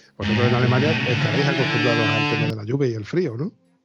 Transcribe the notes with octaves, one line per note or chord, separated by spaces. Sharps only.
G#2
A2
B2
G#2
A2
B2
C#3
D3
E3
F#3
E3
D3